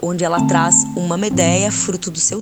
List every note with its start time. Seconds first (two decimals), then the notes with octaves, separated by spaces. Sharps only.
0.37 D3 A3 C4 A5
1.31 A2 F3 C4